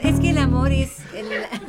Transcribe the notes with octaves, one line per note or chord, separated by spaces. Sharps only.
D#1 C#4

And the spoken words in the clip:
es que el amor es, el,